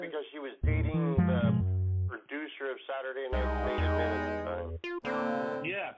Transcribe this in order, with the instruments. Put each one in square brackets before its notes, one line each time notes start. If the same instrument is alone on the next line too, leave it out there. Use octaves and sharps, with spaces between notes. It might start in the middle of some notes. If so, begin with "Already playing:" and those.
[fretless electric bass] D#2 A2
E3
F#2 F3 G#3
G#2 B2 F3 G#3
F#2
[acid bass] C2 [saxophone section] G3 G#3 D#4
[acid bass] E2
F4
[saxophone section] A2 D3 C4 [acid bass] A#3